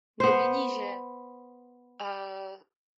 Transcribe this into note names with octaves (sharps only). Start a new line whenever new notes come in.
B3 C5